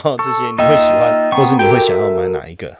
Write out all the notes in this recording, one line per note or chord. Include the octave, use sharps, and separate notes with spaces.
A4 C#6
A#3 D#4 F4 D#5 E5 G5
B3 C4 G5 A#5 C#6
F#4 A4 A#4 G5
G4
E5